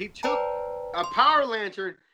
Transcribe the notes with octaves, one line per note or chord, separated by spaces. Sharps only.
B4 C5 D5 G5 A5 A#5
C6